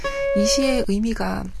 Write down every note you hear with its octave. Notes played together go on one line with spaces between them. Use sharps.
C#5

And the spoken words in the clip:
이 시의 의미가